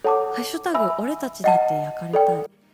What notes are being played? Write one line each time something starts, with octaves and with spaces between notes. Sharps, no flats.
A4 C#5 F#5 A5 D6
E5 G#5 B5 E6
D#5 F#5 A5
A4 D5 G5